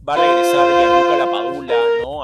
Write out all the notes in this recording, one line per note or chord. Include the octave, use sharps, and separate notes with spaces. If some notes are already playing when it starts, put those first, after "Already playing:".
F4 C5
A#4